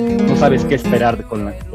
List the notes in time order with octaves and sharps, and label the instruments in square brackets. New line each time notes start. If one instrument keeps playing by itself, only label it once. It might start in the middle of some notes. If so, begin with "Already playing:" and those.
Already playing: [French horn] A#3
[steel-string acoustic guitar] G3
G#3
E3 G3
F3 G#3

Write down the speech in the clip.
no sabes qué esperar con,